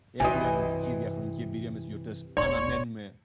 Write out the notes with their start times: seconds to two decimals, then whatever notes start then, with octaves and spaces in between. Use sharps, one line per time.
0.20 C2 G2 C3 E3 F#4 D#5 G#5
2.37 D#1 A1 C#5 D5 C6